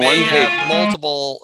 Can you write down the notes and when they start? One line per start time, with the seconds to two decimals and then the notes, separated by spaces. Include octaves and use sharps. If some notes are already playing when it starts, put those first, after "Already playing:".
0.05 A4
0.17 A3
0.41 F4
0.59 G#5
0.73 G#3